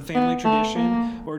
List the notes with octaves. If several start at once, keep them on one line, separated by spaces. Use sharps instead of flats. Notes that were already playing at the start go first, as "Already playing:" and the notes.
B3
A3
A#3